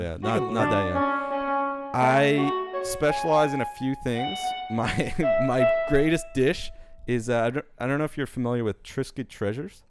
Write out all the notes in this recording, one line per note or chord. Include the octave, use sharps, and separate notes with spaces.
F#4
D4
C#4
C#4
A3
F#4
C#5
G#5
F#5
E5
E5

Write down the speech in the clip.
Yeah, not not that young. I specialize in a few things. My my greatest dish is uh, I, don't, I don't know if you're familiar with Triscuit treasures.